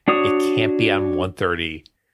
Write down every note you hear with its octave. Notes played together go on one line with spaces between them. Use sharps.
D4 F#4 C#5 D#6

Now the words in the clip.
it can't be on 1.30